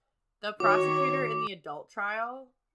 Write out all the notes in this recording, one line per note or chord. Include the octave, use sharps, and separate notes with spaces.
D#3 F#4 C#5 D6